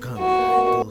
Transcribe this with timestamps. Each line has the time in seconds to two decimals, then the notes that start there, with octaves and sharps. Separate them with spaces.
0.20 E4 F#4
0.38 A#3
0.57 B2